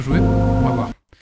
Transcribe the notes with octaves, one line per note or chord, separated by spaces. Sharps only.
G#1 G#2 F3 A3 A#3 C4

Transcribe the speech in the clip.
jouer. On va voir.